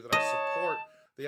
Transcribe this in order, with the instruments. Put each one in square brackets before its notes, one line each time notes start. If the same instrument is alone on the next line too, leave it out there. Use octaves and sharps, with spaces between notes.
[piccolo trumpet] C#5 [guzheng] D#5 [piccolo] A5